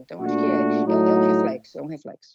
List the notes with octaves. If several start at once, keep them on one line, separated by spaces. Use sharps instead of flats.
A#2 A3 D4 F#4
A2 F#3 A3 D#4